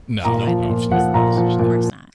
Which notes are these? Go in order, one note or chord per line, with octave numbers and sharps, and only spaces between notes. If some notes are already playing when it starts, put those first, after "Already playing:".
A#2 A#5
F3
A#2
F3 F#5
A#2 A#5
F3
A#2